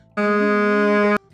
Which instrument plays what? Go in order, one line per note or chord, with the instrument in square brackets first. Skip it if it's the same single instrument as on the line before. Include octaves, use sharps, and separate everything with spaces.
[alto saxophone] G#3